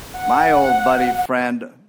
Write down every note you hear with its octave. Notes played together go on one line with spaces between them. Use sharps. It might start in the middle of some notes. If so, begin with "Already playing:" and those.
F#5